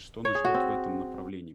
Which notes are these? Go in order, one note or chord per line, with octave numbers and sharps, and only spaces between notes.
C#5
G#4
F#4
C4